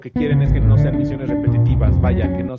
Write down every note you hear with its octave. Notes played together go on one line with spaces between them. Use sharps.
B3
C#3
G#1
A2
D3
D4
D4
A#2
C2
F2
F#3
C#4